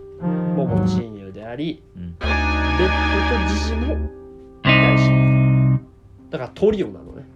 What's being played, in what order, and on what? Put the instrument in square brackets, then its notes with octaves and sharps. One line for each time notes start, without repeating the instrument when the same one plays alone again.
[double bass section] D#3 F3
D#2 G#2 F#3
[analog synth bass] D2 [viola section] D4 D#4 G#5
[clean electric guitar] C2 C3 D#4